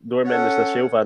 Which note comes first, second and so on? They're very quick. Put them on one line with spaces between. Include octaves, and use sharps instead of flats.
C#5 F#5 A4 C#4